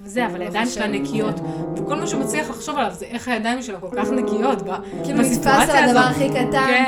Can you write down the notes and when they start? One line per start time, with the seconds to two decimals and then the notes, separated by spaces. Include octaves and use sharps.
0.18 F3
0.87 C#3
1.00 D3
1.12 D#3
1.25 E3
1.43 D#3
1.60 F3
1.78 G3
1.96 G#3
2.14 A3
2.31 A#3
3.92 B3
4.03 G#3
4.09 A3
4.21 G#3
4.28 G3
4.92 F3
4.98 E3
5.16 D#3
5.34 D3
5.51 D#3
5.85 C#3
5.95 D3
6.05 D#3
6.23 G#3
6.36 G#3
6.40 A3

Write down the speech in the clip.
וזה, אבל לא הידיים שלה נקיות. כן. וכל מה שהוא מצליח לחשוב עליו זה איך הידיים שלה כל כך נקיות ב- כאילו נתפס בסיטואציה על הדבר הזאת. הכי קטן, כן.